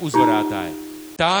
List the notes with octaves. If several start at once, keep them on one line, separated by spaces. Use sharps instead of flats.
D#4 F4 G4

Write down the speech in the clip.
uzvarētāji. Tā